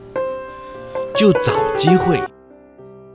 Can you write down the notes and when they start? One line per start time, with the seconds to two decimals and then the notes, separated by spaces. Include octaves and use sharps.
0.16 C5
0.95 C5
1.15 C#5
1.35 B4
1.47 G#4
1.55 A4
1.75 G4
1.87 F#4
2.01 G4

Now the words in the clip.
就找机会